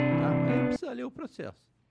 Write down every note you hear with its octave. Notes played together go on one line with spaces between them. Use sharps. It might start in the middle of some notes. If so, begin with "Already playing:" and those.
Already playing: C3 D4
E3
C3
B3